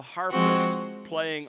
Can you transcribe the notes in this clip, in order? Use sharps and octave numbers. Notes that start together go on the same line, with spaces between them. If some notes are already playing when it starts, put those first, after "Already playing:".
F3 G#3 C4 F#4